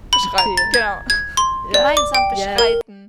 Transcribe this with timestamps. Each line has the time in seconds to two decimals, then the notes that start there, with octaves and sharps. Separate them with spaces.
0.13 B5
0.38 A#5
0.57 A6
0.74 G#6
1.10 G#6
1.37 C6
1.74 D5
1.97 D6
2.14 G5
2.58 A#4